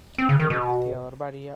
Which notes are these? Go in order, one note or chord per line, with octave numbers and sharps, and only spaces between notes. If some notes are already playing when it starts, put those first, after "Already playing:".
C4
C#3
D#3
B2